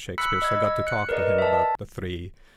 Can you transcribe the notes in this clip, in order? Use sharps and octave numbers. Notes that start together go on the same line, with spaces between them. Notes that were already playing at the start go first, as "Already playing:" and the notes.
B5 E6 F#6 B6 C#7
D#5 E6 G#6
F#6 C#7
A#4 B4 D5 D#5
E5 A5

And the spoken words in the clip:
Shakespeare. So I got to talk to him about the three